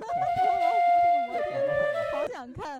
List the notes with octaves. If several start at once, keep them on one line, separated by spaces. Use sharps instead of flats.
F5
F#5
F5
F#5
F5
F5
F5
D5
D#5
C#5
D5
E5
D#5